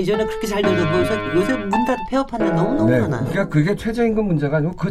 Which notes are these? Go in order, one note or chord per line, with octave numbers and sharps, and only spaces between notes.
A4
G#2
A5
E3 G#3 C#4 F#4